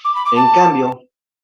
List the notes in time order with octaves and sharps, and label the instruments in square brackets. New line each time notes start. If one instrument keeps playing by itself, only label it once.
[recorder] D6
B5
D6
A5